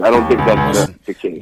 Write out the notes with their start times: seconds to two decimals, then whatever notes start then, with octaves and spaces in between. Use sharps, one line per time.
0.14 D#2
0.38 C#2
0.57 C#2
0.71 D3